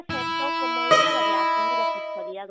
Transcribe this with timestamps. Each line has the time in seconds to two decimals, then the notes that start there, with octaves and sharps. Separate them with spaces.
0.10 E4
0.91 D#5